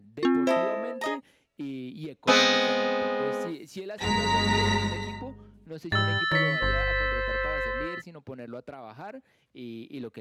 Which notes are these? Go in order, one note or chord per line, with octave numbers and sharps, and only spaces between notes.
C4 F4
E4 A4 C5 D#5
G#4 D#5 A#5
G#3 B3 C4
G1 F#3 G#3 A#5 B6
G#2 G3 E6 A6
D#3 C#5 A6 B6
G1 C5